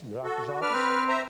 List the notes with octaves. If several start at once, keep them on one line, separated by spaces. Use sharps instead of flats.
F#4 A4
F#4
D4 B4 F6
C4
C5 E5 A#5